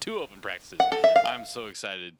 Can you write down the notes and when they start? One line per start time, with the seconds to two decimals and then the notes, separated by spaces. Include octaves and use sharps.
0.80 F#5
0.92 A4
1.04 E5
1.16 F5